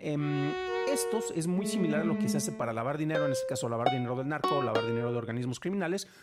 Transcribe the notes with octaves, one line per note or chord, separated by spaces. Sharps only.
F#4
A#4
G#3 A3
C5
F#5
F#4
A#4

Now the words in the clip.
Em, estos es muy similar a lo que se hace para lavar dinero, en este caso lavar dinero del narco o lavar dinero de organismos criminales